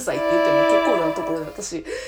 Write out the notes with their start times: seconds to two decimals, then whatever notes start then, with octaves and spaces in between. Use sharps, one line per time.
0.14 E4 D5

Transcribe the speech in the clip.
ださいって言っても結構なところで私、